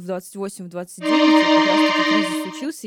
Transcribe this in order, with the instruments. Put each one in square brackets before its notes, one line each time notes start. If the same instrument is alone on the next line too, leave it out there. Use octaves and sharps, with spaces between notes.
[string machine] D#4 D5 A#5 C6